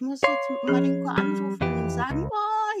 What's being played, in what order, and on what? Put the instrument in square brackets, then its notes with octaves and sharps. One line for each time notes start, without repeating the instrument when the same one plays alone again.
[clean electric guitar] C#5 C6 [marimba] F5 D6
[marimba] F3 C#4 G#4
[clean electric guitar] G3 [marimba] F6
[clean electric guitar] F2 E3 G4
C#2